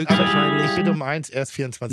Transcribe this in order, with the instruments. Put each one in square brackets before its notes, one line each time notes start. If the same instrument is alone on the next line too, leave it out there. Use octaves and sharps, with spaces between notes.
[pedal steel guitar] G3 E4 G4 G#4 F5